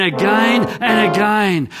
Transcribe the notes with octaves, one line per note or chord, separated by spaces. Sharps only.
G#3 A3 B3 C4
C#3 G3 A3 F4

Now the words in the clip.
again and again.